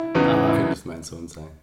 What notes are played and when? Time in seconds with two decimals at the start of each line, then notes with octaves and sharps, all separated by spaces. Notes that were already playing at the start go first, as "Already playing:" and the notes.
Already playing: E4
0.15 E2 C#3 E3 B3 D#4
0.48 E4